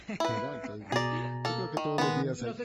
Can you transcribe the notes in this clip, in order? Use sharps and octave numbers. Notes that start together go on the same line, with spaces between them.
E4 B4
B2 G#4 D5 A#5
A#3 A4
D#3
D#3 G#3 B3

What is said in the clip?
¿verdad? Entonces, no. Yo creo que todos los días hay Nos que...